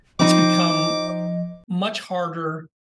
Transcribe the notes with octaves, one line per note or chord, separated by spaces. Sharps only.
F3 C4 D#4 D#5 D6